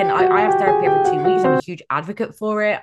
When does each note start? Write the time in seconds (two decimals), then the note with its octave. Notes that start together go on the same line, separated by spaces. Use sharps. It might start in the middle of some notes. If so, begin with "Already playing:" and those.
Already playing: G4 G5
0.15 G5
0.19 F#4 F#5
0.37 G#5
0.48 G4 G5
0.67 G#4 G#5
0.86 G4 G5
1.05 F#4 F#5
1.24 F#4 F#5
1.44 C4 C5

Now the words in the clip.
And I, I have therapy every two weeks. I'm a huge advocate for it.